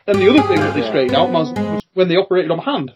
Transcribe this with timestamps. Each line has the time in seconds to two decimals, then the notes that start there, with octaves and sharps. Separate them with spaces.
0.14 G4
0.38 G#4
0.56 F4
0.61 G4
1.09 B3
1.56 G#3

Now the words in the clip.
And the other thing that they Yeah. straightened out was, was when they operated on my hand.